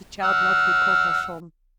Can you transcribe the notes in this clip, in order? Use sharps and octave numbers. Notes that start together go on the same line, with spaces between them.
F#5 E6 F6